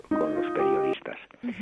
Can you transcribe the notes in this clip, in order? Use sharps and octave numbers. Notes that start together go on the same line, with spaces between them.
D#4
F4
G4